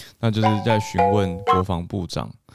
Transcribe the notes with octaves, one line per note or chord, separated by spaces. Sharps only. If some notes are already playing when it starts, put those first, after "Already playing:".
C#5 F#5 G5 B5
A5
B4 F5 G#5
A#4 F#5 C6 C#6 E6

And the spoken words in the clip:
那就是在询问国防部长，